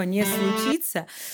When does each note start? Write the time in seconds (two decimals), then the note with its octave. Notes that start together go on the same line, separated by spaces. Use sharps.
0.21 G3
0.31 A3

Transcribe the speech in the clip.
не случится,